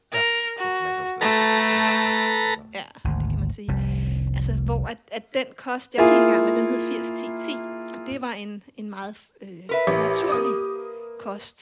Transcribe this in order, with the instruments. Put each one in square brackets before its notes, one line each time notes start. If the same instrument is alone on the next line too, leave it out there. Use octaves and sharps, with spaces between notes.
[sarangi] A#4
F#4
[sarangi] A3 [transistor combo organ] A4 B4 A#5
[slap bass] G#1 D2
F1 C2 G3
[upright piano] A#3 E4 F4 G#4
[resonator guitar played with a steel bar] A#4 B4 E5
[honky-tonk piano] A1 [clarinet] G4
[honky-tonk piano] A#3 D#6